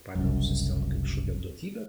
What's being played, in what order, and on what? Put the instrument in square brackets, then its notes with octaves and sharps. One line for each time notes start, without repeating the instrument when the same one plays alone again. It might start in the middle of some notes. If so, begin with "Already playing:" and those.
[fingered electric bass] F#1 C2 F#2